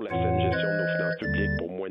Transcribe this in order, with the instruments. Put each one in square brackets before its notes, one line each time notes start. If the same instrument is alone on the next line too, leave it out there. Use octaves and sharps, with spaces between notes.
[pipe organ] F2 A2 E3 F4 C#5 F#5
E3 C5 D#5 F#6 G#6
D#2 D3 G3 A6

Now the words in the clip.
la saine gestion de nos finances publiques, pour moins